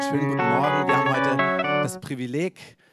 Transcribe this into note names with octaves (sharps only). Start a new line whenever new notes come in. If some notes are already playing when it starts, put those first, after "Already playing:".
Already playing: C#4
C#3
F#3 F#4 A4
C#4 G#4 B4
C#3 A4 C#5
C#5
C#4 B4 D5
F#3 C#5 E5
E5
D3 D5 F#5